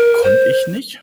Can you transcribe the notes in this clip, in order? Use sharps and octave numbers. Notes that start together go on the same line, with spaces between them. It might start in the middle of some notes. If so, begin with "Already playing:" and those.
Already playing: A#4
C5